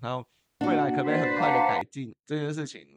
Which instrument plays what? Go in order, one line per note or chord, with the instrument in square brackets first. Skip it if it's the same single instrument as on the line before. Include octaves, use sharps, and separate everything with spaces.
[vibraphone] A#3 F#5 [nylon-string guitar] D4 F#4
[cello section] B4 C5 [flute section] D5
[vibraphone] F5 A#5 [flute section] F#5 A5 D6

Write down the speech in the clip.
然后未来可不可以很快的改进这件事情？